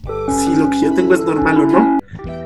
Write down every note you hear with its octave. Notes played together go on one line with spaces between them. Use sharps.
A4
C#4
C#4
C#4
E4
A4
A4
C#4
E4
C#4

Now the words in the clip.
si lo que yo tengo es normal o no.